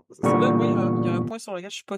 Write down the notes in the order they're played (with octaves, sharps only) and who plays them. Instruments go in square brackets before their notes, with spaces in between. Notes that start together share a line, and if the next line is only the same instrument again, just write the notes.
[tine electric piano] A#2 D3 E3 G3 B3 C#6